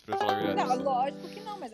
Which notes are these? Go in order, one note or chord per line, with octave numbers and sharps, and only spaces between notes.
G4
G#4
G4
E3 G3 B3 D4